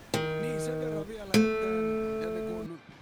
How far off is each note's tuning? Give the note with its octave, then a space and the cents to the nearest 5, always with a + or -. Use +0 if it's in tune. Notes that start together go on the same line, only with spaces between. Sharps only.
D#3 +15
A3 -5